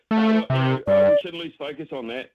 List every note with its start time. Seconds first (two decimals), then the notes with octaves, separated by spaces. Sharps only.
0.11 A3
0.50 C3
0.87 G2 D5